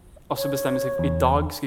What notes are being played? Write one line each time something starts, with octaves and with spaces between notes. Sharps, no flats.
C#5
E2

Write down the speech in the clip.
og så bestemmer seg for i dag skal